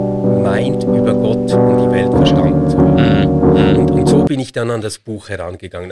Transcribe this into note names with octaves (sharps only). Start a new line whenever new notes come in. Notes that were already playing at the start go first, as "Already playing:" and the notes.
Already playing: B2 G3 B3 D4
B2 G3 B3 D4
B2 G3 B3 D4
B2 G3 B3 D4
D#2 D3 F#3 A#3 C#4
D#2 D3 F#3 A#3 C#4
D#2 D3 F#3 A#3 C#4
D3 F#3 A#3 C#4